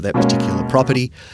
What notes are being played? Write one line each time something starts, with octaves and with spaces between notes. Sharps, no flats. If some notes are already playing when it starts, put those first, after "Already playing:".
B2 G#3 A#3 C#4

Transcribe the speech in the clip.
that particular property.